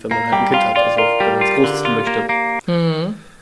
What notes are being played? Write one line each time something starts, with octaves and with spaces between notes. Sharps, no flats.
A#3 A#5
G3 G5
F4 F5
F4 D5
F4 A#4
G3 G4
F4
D3
F4
A#3
A#3